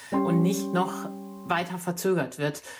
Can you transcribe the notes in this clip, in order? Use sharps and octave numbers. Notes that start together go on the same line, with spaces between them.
G3 C#4 G5 C6